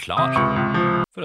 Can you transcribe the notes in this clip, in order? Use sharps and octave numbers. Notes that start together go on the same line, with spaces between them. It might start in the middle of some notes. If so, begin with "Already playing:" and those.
C3 D#6
C#2 C#6
C#2
F3